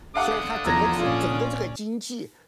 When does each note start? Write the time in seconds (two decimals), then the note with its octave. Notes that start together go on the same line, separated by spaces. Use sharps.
0.15 D3 D4 F5 F#5 D6 D#6
0.65 E2 F3 A#5 E6 G#6 A#6
0.99 A#2 C#4 F4 D5